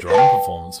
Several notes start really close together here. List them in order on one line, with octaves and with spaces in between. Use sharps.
B4 A5 G5